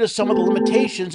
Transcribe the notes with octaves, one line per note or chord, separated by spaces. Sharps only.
A3 B3 G4 A4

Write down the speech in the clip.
of some of the limitations